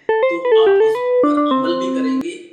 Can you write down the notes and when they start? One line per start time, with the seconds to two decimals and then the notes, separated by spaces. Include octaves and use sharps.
0.09 A4
0.23 C5
0.45 B4
0.52 A4
0.67 G4
0.80 A4
0.95 B4
1.23 D4
1.37 D4
1.51 C4